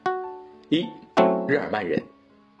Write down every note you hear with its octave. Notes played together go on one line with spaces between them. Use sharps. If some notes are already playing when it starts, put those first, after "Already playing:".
F#4
F#3 A3 C4 C#4 E4 F#4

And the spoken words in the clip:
一，日耳曼人。